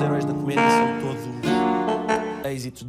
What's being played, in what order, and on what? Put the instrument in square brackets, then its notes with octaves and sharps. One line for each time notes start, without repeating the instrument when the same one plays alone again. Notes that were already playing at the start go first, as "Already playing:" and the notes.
Already playing: [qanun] D3 F3 G#3 C#4
[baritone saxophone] A#3
[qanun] F#3 A#3 D4 F4
[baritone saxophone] A3
A3